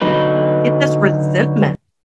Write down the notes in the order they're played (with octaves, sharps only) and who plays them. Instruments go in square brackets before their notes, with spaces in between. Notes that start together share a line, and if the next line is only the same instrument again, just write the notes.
[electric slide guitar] D3 F#3 D#4 B4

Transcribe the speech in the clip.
get this resentment